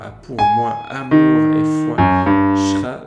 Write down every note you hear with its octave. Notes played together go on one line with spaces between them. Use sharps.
G#5
D#3
F#2
G2